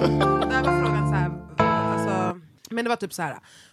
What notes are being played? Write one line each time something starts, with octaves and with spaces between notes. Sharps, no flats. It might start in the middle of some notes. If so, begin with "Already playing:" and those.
Already playing: D2 D3 F3 A3
G4
F4
A2 E3 A3 E4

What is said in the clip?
Och där var frågan så här, alltså, men det var typ så här.